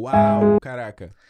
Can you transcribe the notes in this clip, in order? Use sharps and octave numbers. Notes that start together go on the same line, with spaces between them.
G#2 E5 G#5
G#3